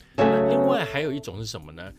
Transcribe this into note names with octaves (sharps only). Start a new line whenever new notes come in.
C#3 F#3 A3 C#4 C#5 E5